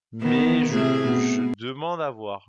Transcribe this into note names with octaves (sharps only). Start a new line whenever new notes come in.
D#3 B3
C3 A3 G#4
B2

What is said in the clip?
Mais je, je demande à voir.